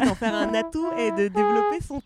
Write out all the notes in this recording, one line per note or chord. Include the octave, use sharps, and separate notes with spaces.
E4
E4
G#4